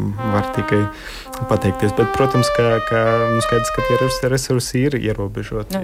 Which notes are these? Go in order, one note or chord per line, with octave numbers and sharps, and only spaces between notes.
C4
D#4
C4
G4
D5
D#5
D5
D#5
C5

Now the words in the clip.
var tikai pateikties. Bet, protams, ka, ka nu, skaidrs, ka tie resursi ir ierobežoti.